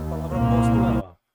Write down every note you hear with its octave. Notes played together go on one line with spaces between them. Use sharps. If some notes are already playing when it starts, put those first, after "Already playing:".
Already playing: D#2
C2 A#2 A#3